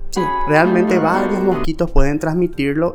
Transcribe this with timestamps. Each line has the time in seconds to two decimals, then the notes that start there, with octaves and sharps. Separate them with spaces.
0.15 C#4 F#4 G#4 F#5 B5
0.64 A3 D#4 F4 G4
0.87 G#2 A#4 C#6 F6 F#6
1.13 B3 F#4 G4 A4 A#4 C5
1.51 D2 D3 D4 D#6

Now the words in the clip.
Sí. Realmente varios mosquitos pueden transmitirlo.